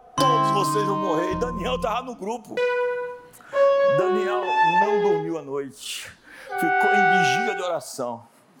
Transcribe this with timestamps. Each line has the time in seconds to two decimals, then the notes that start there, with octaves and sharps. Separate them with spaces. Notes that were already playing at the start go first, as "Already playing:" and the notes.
0.18 D3 C4 C#4 E4 C6
0.60 D#4
1.31 D#1 F3
2.57 B4
3.54 C#5
3.99 F#4
4.45 A5
4.85 G#4
6.52 G4 F#5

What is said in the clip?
todos vocês vão morrer. E Daniel estava no grupo. Daniel não dormiu a noite, ficou em vigília de oração.